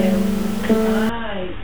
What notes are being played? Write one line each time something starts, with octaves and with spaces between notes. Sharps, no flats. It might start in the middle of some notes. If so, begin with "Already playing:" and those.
Already playing: G3 A3
A3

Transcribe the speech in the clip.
eram os nossos pais,